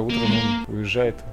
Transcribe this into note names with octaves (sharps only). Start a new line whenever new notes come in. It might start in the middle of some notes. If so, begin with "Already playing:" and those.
A#3
G#3
A#3